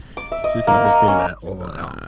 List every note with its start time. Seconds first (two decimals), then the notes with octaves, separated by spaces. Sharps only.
0.17 D6
0.32 E5
0.44 D#5
0.67 A#3
0.85 A#5
1.08 C#4